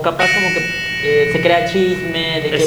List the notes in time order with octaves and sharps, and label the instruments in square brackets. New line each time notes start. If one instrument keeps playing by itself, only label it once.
[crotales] F#6 A#6 C#7 D7 E7 F#7